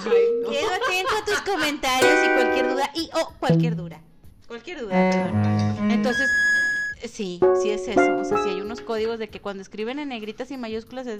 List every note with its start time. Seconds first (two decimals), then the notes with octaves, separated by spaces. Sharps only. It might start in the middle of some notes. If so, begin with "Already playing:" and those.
0.06 A4 A#4
2.02 D#4 F#4 G4 B4 F#5
3.49 E3
4.92 F#3
5.28 G#2
5.79 G#3
6.10 G#6
7.42 F#4 C#5
7.96 D4 F#4 C5 F5
8.31 G#4 G#5 E6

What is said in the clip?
Ay, no. Quedo atento a tus comentarios y cualquier duda. Y, oh, cualquier duda. Cualquier duda, perdón. Ay, no. Entonces, Sí, sí es eso. O sea, si hay unos códigos de que cuando escriben en negritas y mayúsculas es